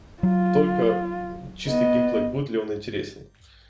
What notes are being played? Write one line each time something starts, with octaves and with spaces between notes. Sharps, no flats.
F#3 F4
B3 D#5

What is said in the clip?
только чистый геймплей, будет ли он интересен.